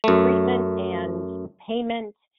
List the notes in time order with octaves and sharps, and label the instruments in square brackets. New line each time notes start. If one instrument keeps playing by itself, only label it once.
[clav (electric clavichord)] F#2 A3